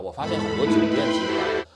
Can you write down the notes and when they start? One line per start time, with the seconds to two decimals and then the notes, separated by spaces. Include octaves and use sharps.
0.18 E2 G#2 A4 B5
0.58 A3 D#4 E4 B4
0.89 B4 G5 B5 C6
1.22 E4 F#4 G4 A4 C5